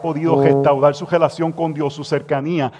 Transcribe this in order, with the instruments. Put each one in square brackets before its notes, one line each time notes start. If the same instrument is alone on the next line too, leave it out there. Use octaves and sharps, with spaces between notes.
[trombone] C#3